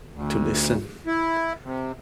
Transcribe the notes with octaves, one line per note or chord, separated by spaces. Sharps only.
D2
E4
C3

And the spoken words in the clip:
to listen?